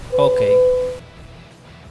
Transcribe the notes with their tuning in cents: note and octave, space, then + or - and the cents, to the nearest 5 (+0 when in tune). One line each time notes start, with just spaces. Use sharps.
B4 +30